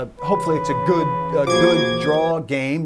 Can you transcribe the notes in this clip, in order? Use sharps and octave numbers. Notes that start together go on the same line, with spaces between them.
C#3 E3 B4
F3 A#3 F#4 G#4 D6 G#6
E3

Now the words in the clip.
a hopefully it's a good a good draw game.